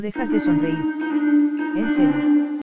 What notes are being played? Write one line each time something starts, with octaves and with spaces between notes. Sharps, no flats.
D#4
D4
D#4
D#4
D#4
D4
D#4
D4
C4
D4